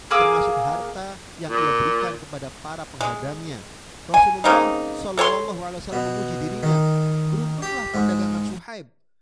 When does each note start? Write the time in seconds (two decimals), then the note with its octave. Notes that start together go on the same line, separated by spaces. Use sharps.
0.11 A#3 G#4 D6 E6
1.50 A#2
3.01 G#3
4.14 G#5
4.44 C#3 A#3 C4 D#4
5.17 A4 C#5 G5 C6
5.92 B2
6.63 D#3
7.62 G4
7.94 G#2